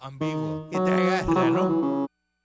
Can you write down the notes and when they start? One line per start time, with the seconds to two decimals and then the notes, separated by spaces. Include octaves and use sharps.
0.21 D#3
0.74 F#3
1.28 E3
1.36 F#3
1.42 E3
1.55 F#3
1.69 E3
1.82 C#3